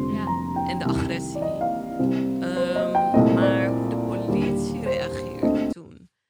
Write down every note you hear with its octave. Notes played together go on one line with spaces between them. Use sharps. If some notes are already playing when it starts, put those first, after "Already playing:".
Already playing: F1 F2 D3 G3 C4 C6
A#5
G5
C2 C3 D#3
D5
D#5
F5
C2 C3 G3 C4
C5
D#5
G5
C2 A#2 A3 C4 D#5
D5
D#2 D3 G3
C5
D2 D3 A3 C4 D#5